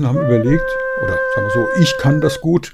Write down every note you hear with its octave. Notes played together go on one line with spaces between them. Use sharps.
C#5
D5
B4
C5